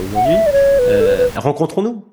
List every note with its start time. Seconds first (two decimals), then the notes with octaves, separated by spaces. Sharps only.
0.15 F#5
0.25 E5
0.46 D5
0.52 C#5
0.79 B4
1.00 A4
1.06 B4
1.18 B4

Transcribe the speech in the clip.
aujourd'hui. Euh, rencontrons-nous.